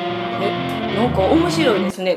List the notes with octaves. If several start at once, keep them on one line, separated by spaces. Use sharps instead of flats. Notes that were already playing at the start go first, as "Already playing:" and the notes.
Already playing: F#3 F4
A#2
A#3
F3 F4
C3
A3
F4
C#3 F#4
E2
F#3 D#4
D#3 E4
G#2 E4
F4
G3 F#4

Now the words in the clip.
えなんか面白いですね。